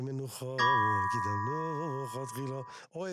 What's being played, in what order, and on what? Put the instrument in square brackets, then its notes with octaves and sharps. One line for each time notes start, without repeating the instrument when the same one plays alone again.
[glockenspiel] B5 C#6 D6 G#6 A#6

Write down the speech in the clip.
מנוחו, קידמנו, תחילו, או